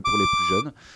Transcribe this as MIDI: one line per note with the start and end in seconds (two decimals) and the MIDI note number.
0.05 0.61 86